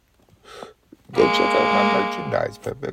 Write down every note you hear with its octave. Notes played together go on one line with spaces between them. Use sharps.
G#3 A#3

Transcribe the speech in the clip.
go check out my merchandise, Pepe.